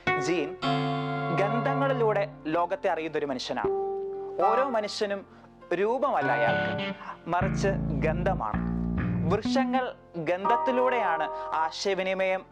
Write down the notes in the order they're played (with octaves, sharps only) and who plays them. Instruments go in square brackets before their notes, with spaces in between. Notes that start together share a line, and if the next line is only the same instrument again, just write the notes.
[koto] F#4
[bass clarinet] D3 [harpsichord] C4 C#4 F4 [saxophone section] C#5 F5
[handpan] G4
[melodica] G3 G4 E6
[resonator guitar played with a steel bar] C#3 D4 [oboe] F#5
[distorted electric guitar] G#2 F3
G3
[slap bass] A1 C#3
A#1
A#1 G2
B3
[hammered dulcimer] D#4 G4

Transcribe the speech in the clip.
ജീൻ ഗന്ധങ്ങളിലൂടെ ലോകത്തെ അറിയുന്നൊരു മനുഷ്യനാണ്. ഓരോ മനുഷ്യനും രൂപമല്ല അയാൾക്ക്. മറിച്ച് ഗന്ധമാണ്. വൃക്ഷങ്ങൾ ഗന്ധത്തിലൂടെയാണ് ആശയവിനിമയം